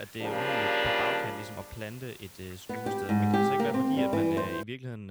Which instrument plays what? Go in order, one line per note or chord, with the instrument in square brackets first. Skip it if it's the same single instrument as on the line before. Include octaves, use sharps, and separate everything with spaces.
[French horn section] C#3 F3 G3 A#3 D4
[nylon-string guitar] B3
G4
G#2
G4
A#3
C4
G3
E3
C5